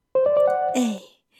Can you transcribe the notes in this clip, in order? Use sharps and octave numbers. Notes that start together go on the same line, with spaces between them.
C5
D5
D5
F#5